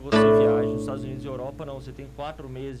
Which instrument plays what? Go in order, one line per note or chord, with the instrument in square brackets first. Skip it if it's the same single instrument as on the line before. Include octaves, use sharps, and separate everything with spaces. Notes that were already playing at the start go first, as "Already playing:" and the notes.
[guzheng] A2 A3 D4 A5 B5